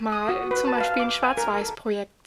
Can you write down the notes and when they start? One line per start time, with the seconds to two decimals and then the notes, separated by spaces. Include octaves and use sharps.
0.12 D#6
0.29 F#4
0.51 B4
0.67 A5
0.81 F5
1.00 D6
1.23 G#5
1.37 A#4
1.61 A4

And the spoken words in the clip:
mal zum Beispiel ein Schwarz-Weiß-Projekt